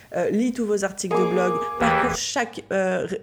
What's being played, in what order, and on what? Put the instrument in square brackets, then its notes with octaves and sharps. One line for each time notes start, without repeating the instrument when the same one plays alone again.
[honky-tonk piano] A#3 [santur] G#4 D6
[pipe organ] D#2 E3 [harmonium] G4